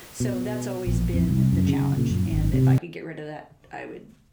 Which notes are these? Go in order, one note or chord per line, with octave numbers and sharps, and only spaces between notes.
B2
A#1
F2
C2
F#2
C#3
A#2
F#2
G#1
C3